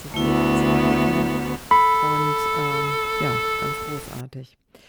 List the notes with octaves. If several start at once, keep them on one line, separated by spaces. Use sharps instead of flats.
D2 A3 B3 E4
A4 B5